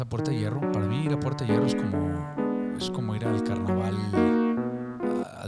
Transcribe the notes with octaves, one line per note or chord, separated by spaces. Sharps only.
D#3
F#3 D4
D3
G#3 B3 D4
D3
G#3 B3 D4
F#3
A#3 D#4 F#4
F#3
A#3 D#4 F#4
B2
G#3 B3 F4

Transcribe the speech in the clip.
a Puerta Hierro. Para mí ir a Puerta Hierro es como, es como ir al carnaval a